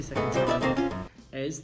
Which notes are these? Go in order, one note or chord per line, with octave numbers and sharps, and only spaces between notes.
G#2 A3 B3 G#4
C#2 A#2 G3 C5
B3 E4 A4 D5 E5
F2 D#3 A#3 C4 C5
C#4 F4
F#2